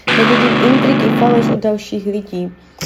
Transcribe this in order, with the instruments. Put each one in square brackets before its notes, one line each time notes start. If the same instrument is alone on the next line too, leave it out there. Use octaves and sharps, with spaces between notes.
[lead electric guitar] D2 B2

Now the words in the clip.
Nevidím intriky, faleš od dalších lidí